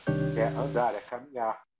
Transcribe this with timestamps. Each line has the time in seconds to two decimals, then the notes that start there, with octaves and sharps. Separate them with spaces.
0.07 C2 D#3 D4 G4 C#5 G6